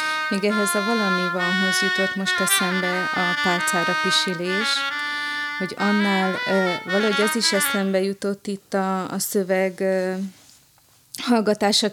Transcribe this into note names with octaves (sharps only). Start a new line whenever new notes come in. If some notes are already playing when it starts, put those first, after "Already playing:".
Already playing: D#4
F4
F#4
F#4
F4
G4
F4
D4
D4
D#4
D4
D4
D#4
D4
C#4
C#4
D4
D#4
E4
F4
B4
A#4
A4
F#4
C#4
C#4
D#4
E4
D4
C#4